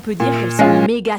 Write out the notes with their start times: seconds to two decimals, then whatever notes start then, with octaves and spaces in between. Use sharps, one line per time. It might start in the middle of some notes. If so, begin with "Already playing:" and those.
0.20 A#2
0.59 G#3 C#4 F4